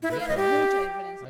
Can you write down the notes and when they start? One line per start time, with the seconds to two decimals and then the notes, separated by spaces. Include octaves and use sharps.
0.03 E4
0.11 B4
0.20 F5
0.28 D#5
0.37 G4